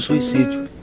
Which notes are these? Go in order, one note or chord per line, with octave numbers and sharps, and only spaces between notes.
B3
B3
C#4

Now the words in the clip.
suicídio.